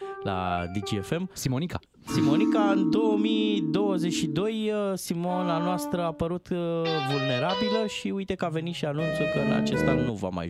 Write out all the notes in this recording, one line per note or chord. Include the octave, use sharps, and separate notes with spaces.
G4
F5
D7
G4
A#3 C#4 D#4 E4 A4
D4
G4
D#5
B4
C#3
C2 D#3 E3 D#5
D2 B2 A3
D#2 G#3 B4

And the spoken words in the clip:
la DGFM. Simonica. Simonica, în 2022, uh, Simona noastră a apărut uh, vulnerabilă și uite că a venit și anunțul că în acest an nu va mai